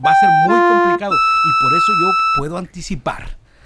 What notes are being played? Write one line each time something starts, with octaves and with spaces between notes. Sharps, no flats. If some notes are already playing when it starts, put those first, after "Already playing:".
G5
F4
E6